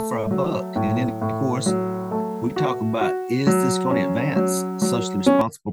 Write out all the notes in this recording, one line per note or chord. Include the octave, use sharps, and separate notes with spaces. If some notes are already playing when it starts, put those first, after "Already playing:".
Already playing: A3
F#3
A2
A2
F#3
A3
F#4
F#4
F#3
C#4
F#3
F#3
C#4